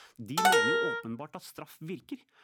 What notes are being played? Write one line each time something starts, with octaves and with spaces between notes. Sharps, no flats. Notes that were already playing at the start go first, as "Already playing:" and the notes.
A4
F#5
A#4